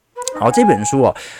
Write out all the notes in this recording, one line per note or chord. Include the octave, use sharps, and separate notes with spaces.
B4
C5
D#4
F#5
G#5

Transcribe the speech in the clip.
好，这本书哦，